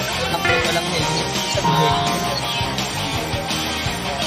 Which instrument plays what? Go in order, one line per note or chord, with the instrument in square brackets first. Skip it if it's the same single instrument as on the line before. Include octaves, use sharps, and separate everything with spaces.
[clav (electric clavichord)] F4 B4
[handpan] F3 [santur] G#3 D#4 F5 [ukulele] A#5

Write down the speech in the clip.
nakto pa lang yung sa bibig.